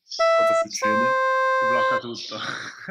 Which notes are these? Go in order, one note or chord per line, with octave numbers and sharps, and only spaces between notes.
E5
C5